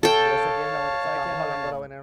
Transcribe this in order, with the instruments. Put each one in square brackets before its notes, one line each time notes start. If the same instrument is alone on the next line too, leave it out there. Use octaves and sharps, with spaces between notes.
[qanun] A4 G5 [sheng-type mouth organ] C#5 F5 A5